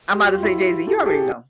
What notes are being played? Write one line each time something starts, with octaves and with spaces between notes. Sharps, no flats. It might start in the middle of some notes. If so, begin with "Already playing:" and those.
G4
F#4
F4
E4 F#4
G4 A4
G#4
G4 A4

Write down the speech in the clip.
I'm about to say Jay Z. You already know.